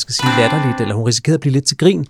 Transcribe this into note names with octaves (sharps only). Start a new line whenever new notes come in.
C4 D4 B4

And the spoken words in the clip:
skal sige, latterligt, eller hun risikerede at blive lidt til grin.